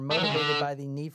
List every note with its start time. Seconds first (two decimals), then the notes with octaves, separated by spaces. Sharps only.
0.11 A3
0.17 F#3
0.23 G#3
0.30 C#3
0.36 D3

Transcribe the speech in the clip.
motivated by the need